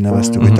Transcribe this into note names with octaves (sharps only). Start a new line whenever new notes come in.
A#2